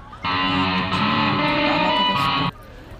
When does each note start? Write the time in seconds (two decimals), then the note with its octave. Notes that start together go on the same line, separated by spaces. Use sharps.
0.25 F#2
0.92 D3 F#3
1.39 D4 D#4
1.89 B4
2.15 F2 C#3